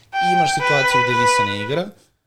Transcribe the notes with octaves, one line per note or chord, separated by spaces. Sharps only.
G5
B4
B4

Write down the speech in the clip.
i imaš situaciju gde Visa ne igra